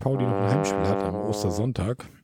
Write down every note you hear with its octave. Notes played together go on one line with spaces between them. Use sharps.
G2
G#2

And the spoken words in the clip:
Pauli noch ein Heimspiel hat am Ostersonntag.